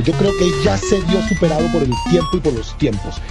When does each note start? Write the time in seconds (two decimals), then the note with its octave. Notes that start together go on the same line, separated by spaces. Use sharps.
0.13 C#3
0.28 G4
0.46 G4
0.67 G2
0.83 F#4
1.09 A3
1.28 B6
1.44 E3
1.59 A#3
1.92 A#5
2.06 B3
2.20 C#6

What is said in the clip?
Yo creo que ya se vio superado por el tiempo y por los tiempos.